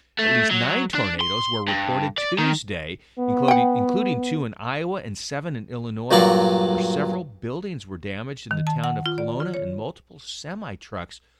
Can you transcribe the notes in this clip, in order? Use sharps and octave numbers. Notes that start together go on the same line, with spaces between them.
A3
F#3
D4
C6
G2
D5
D#3
B3
F#5 G5
G2 A#2 F#3 D5 C#6
D#3
A5
F#5
F4
D5
F4
C#5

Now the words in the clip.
At least nine tornadoes were reported Tuesday, including, including two in Iowa and seven in Illinois, where several buildings were damaged in the town of Kelowna and multiple semi trucks